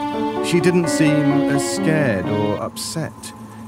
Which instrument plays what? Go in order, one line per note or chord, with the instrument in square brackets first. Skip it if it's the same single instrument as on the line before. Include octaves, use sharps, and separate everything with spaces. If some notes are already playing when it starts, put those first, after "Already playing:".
Already playing: [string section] D4
[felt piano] A3
F#4
F#4
[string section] C#4 [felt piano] D4
[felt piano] D4
F4
F4
G3
A#2
[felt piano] D3 [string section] D#4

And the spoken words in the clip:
She didn't seem as scared or upset.